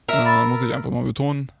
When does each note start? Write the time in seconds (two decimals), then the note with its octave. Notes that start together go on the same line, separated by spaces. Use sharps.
0.09 A#4 E5
0.25 B5 A6